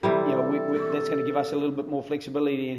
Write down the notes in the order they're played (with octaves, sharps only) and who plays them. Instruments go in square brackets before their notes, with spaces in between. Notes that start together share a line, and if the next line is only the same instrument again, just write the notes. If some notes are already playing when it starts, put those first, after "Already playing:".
[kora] C3 E3 G3 [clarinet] A4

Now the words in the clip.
you know, we, we, that's going to give us a little bit more flexibility in